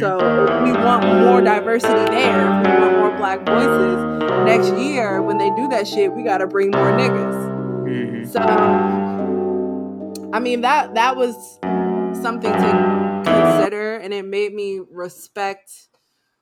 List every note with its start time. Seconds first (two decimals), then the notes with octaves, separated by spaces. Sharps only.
0.19 D#2 D#3 D#4 G4 C5 D#5
0.47 E2 E3
0.74 G2 G3
1.02 G2 G3 B3 F#4 C5 E5 G5
1.83 A2 A3 G4 D#5 G5
2.24 G2 G3
2.64 F#2 F#3 C4 D#4 F#4 B4
3.47 D#2 D#3 C4 F#4 C5
4.21 D#3
4.28 C2 C3 F#4 C5 F#5
5.10 E4 A4 E5 A5
5.92 D#4 A4 E5 G5
6.73 C2 C3 E4 B4 D#5
7.55 C4 D#4 F#4
8.36 G2 F#4 B4 F#5 A5
8.48 A2
8.58 G2
9.18 C4 F#4 A4 D#5 G5
10.00 D#4 A4 D#5
10.81 F#4 B4 F#5 A5
11.63 F#2 A3 C4 F#4 B4 E5
12.44 G2 F#4 B4 D#5 G5
12.54 F#2
12.63 G2
13.26 E2 E3 D#4 A4 D#5 F#5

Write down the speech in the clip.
so if we want more diversity there if we want more black voices next year when they do that shit, we got to bring more niggas. Mm-hmm. So, I mean that that was something to consider, and it made me respect